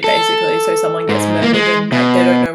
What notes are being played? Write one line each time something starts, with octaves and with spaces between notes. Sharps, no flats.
A4
G#2
A#3
G#3
B2